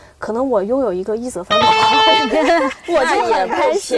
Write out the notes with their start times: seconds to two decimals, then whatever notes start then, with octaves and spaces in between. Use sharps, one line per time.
1.51 D#5
1.62 A4
1.72 A4
1.83 A4
1.93 A4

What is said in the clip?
可能我拥有一个一泽帆布包， 我就很开心。